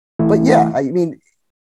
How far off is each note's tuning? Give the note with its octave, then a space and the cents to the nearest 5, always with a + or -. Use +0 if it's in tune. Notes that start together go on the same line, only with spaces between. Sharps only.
E3 -35 A3 +0 E4 +0